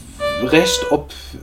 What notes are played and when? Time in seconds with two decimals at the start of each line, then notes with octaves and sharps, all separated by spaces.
0.20 D5
0.51 B4